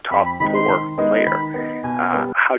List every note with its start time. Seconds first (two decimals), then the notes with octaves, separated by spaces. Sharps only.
0.11 F2 B5
0.26 B5
0.40 D#3 G#3 C4 D#4 B5
0.55 C6
0.68 D#3
0.98 G#3 B3 D#4
1.27 D#3 B5
1.54 B3 D#4
1.84 B2 G#5
2.12 G3 B3 D4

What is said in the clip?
top four player. Uh, how